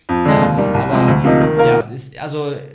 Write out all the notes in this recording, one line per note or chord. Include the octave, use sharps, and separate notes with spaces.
F2
D3 G#3
D#2
D#3 G3 A#3
C2
C3 F3 G#3
D2
C3 F3 A#3 D#4
D#3
A#3 F4 A#4